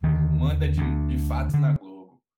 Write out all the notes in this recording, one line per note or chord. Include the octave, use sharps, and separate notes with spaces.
D#2 D3 D#3
D2 D3
D3